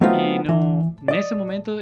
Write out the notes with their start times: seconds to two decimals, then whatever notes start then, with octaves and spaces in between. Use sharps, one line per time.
0.01 F#3 A3 B3 C4 D#4 F4
0.49 E3
1.08 D5 D#5